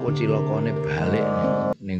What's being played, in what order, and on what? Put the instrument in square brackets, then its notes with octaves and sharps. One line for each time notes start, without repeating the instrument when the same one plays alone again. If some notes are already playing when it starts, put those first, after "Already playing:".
Already playing: [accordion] C3
[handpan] D3
A#4
A#4
A#4
[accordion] G#2 G#3 [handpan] D5
[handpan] D5
C4